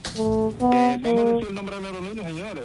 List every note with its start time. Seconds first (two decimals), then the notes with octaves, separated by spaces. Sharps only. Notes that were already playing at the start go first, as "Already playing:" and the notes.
0.16 A3
0.61 B3
1.05 A#3